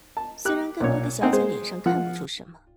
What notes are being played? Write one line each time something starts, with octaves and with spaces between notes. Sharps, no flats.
A5
G4 F#6
B1 A#2 C#5
C4 D#4 F#5 G#5
G#3 C5
F3 F#5